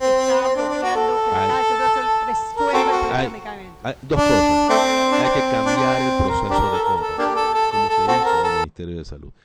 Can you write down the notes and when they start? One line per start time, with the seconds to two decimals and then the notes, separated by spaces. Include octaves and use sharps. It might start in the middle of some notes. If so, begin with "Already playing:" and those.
Already playing: C4
0.42 C4
0.56 D4
0.69 D4
0.83 F#4
0.96 A4
2.56 A#4
2.73 C4 F#4 A4
2.91 F#4
4.16 D4
4.69 A3 C4
5.11 D4
5.23 C4
5.66 D4
5.76 C4
6.29 A#4
6.50 D4 G4 A#4
6.73 A4
6.82 A#4
6.96 A#4
7.00 A4
7.18 A#3 D4 G4
7.36 A4
7.54 A4
7.71 A4
7.89 A4
8.08 C4 F#4 A4
8.25 A#4
8.43 A4